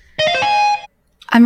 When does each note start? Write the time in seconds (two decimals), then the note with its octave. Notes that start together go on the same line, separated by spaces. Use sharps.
0.19 D#5
0.27 F5
0.34 C5
0.42 G#5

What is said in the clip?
I'm